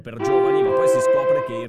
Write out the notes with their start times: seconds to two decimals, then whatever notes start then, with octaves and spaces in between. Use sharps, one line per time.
0.19 F4 G4
0.66 E4 C5